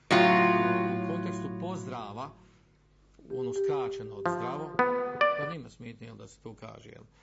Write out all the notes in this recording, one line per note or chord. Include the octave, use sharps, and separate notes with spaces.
A2 F#3 F4
G4
G4
F3
B3
D5